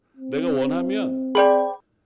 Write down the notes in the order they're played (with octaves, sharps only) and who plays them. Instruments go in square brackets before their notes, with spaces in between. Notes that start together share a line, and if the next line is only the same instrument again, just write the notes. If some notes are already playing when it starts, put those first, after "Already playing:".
[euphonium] C4
[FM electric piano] G#4 D5 [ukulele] C5 G5 B5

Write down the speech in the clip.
내가 원하면